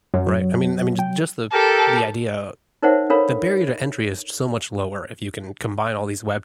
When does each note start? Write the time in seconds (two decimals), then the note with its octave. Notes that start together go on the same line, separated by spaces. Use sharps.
0.14 F#2 F#3
0.99 G5
1.52 G4 A4 A#4
2.82 D#4 A#4 C5 C#5 E5 F#5
3.10 D4 A4 A#4 C#5 F5 B5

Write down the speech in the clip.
Right. I mean, I mean, just the the idea, the barrier to entry is so much lower if you can combine all these web